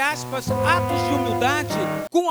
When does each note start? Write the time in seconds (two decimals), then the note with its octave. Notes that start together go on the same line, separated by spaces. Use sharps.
0.10 B2
0.47 E2 G#2 B3 C5
0.89 F4
1.70 D#3 G3 D#4